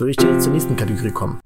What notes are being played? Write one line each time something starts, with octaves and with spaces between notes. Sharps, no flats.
C3 F3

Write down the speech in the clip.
würde ich dann jetzt zur nächsten Kategorie kommen.